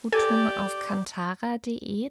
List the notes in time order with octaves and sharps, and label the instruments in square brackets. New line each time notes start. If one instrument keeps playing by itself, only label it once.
[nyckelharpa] G4 D5 [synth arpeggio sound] A4 G#5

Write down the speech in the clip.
gut tun auf kantara.de.